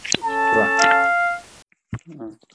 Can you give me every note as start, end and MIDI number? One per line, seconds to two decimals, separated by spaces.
0.24 1.06 61
0.24 1.06 69
0.24 1.06 81
0.79 1.35 77